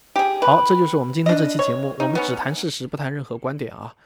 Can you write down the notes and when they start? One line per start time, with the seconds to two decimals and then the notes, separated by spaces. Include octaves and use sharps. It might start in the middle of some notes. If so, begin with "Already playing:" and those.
0.16 G4 G#4
0.42 B4
1.26 D4 D#5
1.59 C#5
2.00 D#4
2.15 B3 C#4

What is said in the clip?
好，这就是我们今天这期节目。我们只谈事实，不谈任何观点啊。